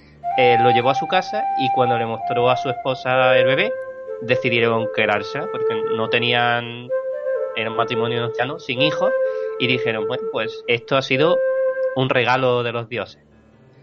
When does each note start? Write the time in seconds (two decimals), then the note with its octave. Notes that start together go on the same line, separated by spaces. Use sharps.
0.22 F5
0.30 G5
1.25 G5
2.19 F5
3.13 C5
4.07 A4
4.30 C5
4.54 A4
4.77 C5
5.01 A4
6.88 C5
7.12 D5
7.23 C5
7.35 A4
8.76 C5
8.99 C5
9.23 A4
11.11 C5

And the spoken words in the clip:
eh, lo llevó a su casa y cuando le mostró a su esposa el bebé, decidieron quedarse porque no tenían, era un matrimonio anciano, sin hijos, y dijeron, bueno, pues esto ha sido un regalo de los dioses.